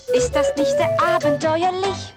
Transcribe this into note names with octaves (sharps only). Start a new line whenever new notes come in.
B4
C#5
C#5
D5
E5
D5
E5
D5